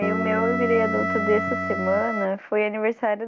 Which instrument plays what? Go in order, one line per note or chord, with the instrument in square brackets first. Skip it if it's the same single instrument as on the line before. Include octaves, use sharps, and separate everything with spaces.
[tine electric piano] F#2 [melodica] E5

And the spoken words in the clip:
e o meu eu virei adulto dessa semana foi aniversário